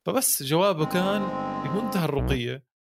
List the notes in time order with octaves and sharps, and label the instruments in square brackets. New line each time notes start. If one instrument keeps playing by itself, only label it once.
[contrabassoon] G1 [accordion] G#3 C4
[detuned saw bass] B1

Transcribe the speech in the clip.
فبس جوابه كان بمنتهى الرقية